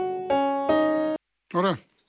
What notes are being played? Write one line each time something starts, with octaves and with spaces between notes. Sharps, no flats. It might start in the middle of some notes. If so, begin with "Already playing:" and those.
Already playing: F#4
C#4
D#4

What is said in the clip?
Ωραία.